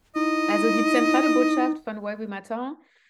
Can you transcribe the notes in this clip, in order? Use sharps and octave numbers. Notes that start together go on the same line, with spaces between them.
D#4 E4 D#5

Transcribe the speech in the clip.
Also die zentrale Botschaft von Why We Matter